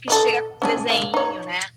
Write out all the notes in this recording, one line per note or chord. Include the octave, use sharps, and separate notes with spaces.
A4 B4 D#5
C#4 D4 G#4
A#3
D#4 C#5